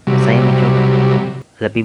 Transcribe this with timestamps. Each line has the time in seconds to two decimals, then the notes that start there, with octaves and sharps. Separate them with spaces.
0.07 C3 F#3 G3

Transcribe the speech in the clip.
saya mencoba lebih